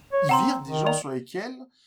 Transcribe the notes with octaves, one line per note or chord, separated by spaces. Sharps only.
C#5
C4 F#5 A#5 C6
D#3
D5 F7